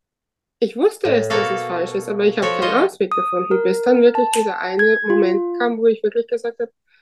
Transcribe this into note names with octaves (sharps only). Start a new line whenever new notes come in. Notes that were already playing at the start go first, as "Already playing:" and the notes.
A2
B2 A#3 F#4 A4 F5
F3 F#4 A4 C#5
F4 C5 C#5 D#5
D#6
A#4
A5
G#6
F4